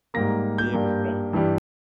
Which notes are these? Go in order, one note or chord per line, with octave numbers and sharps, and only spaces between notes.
G#2 G3 A#3 A#6
G6
G2 G3 A#3
G2 E3 G3